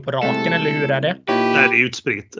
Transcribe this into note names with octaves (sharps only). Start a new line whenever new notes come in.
C2 C3 G#3 A3 A4
A#2 D#4 E4 G4 B4 C#5